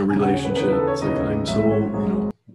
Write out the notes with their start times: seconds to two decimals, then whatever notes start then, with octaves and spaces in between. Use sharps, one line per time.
0.10 D#2 C#3 F#3 G#5
0.22 F#5
0.33 C#5
0.45 B4
0.56 D#2 C#3 E3 B3 D#4 B4
0.72 A4
0.87 C#5
1.02 D#2 C#3 E3 B3 D#4 D#5
1.48 G#1 G#2 F#3 E5
1.71 C#5
1.94 G#1 G#2 F#3 G#4